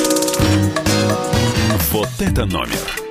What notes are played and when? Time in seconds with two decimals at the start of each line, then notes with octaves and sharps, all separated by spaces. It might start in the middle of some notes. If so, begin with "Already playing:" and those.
Already playing: D#3 F#3 B3 D#4
0.41 D#3
0.89 F#3 B3